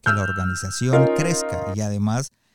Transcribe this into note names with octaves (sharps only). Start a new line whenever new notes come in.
E6 F6 G6
C#4 D#4 F4 A#4 D#5